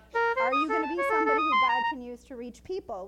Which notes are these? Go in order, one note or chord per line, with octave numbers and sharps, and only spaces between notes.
A#4
C5
D#6
A4
A5
C#5
A4
A4
D#6
C6
A#5
A#5